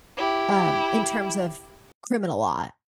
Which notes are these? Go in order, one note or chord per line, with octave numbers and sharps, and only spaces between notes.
E4 G4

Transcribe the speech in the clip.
um, in terms of criminal law,